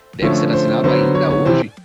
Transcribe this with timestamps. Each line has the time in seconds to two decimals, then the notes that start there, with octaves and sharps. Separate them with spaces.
0.22 D3 F3 A3 C#4
0.53 C5
0.84 D3 F#3 B3 C5
1.15 C#5
1.30 C#5
1.46 C3 E3 C5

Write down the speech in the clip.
deve ser assinado ainda hoje